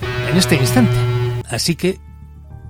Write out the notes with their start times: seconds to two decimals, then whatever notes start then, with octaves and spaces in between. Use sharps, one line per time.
0.03 F#4 D#5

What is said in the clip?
en este instante. Así que